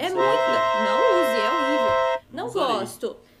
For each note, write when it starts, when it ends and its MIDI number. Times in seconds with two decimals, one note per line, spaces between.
0.17 2.15 72
0.17 2.15 76
0.17 2.15 82